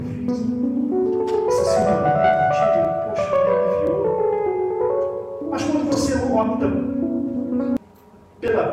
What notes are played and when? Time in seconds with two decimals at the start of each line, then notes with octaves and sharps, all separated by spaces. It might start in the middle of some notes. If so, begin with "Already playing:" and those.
Already playing: B3
0.28 B3
0.34 A3
0.48 B3
0.63 C#4
0.77 D4
0.92 F#4
1.06 A4
1.20 A4
1.34 G#4
1.48 B4
1.58 C#5
1.67 E5
1.76 F#5
1.86 D5
2.05 F#5
2.15 E5
2.24 F#5
2.50 D5
2.62 E5
3.19 D5
3.33 C#5
3.47 B4
4.04 A4
4.18 G#4
4.33 G#4
4.46 F#4
4.71 A4
4.81 B4
4.90 C#5
5.41 D4
5.46 E4
5.61 D4
5.74 C#4
5.89 C#4
6.04 C#4
6.17 B3
6.32 G#3
6.41 A3
6.50 B3
6.60 C#4
6.75 B3
6.89 C#4
7.03 E4
7.27 C#4
7.36 B3
7.45 C#4
7.52 B3
7.60 C#4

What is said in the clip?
fiz, essa sintonia que eu tive, poxa, me aliviou. Mas quando você opta pela